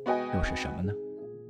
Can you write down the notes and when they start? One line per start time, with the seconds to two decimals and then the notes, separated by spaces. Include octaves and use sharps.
0.06 B3 F#4 D#5 G5 G#5